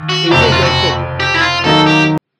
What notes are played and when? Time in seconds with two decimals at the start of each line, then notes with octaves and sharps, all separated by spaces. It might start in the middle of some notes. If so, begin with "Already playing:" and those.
Already playing: D#2
0.09 F#4
0.31 F#1 F2 C3 G4
0.42 F#4
0.53 F4
0.63 F#4
1.20 G4
1.35 E4
1.42 F4
1.64 D#2 D#3 F#3 A#3 D#4 A4
1.87 G4